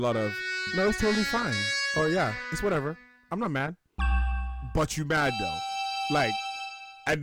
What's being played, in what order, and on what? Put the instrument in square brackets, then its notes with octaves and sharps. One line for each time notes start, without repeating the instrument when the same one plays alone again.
[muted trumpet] F#4
C#4
C#5
B3
[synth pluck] B1 G5 C#6 G6 E7
[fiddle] G5 E6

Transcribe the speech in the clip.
lot of no, it's totally fine. Or yeah, it's whatever. I'm not mad. But you mad though. Like and